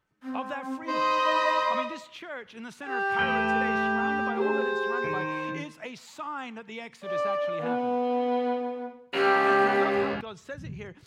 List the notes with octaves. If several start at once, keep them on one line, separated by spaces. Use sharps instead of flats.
C4
D#4 C5 D#5 B5 D#6
G4
E2 A3 B4 G5
G4 G#4 C5
D#3
D5
B3
C#2 G4